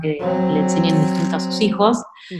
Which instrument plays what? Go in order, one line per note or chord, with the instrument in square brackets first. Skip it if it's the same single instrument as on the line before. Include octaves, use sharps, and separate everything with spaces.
[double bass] F#3 C4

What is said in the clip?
que le enseñen distinto a sus hijos.